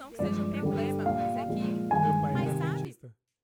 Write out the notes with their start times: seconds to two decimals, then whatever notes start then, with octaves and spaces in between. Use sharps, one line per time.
0.19 G2 F3 G#3 D5
0.63 G2 D3 G3
1.05 A#2 G3 F5
1.48 A#2 F3 G#3
1.91 G2 D#3 G#3 G#5
2.34 C3 D#3 G3